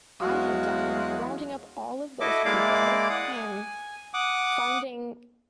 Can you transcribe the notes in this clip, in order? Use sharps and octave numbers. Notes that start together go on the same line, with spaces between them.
E2 F#3 G#3 F#4 F5
E4 F#4 A4 D#5 E5 D6
G#3 A#3 E4 D5 F5 D6
F#5 D#6
G#5
F#5 D6 D#6